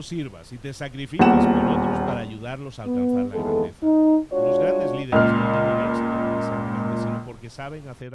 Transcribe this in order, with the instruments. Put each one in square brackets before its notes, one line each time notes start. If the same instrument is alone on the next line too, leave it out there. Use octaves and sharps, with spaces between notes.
[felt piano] D#1 E2 A#2 F#5 E7
[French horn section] B3
D#2 E3 G#3 B3 A4
D#4
G#3 D4 F4 F#4 C#5
[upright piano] C#2 A#2 F6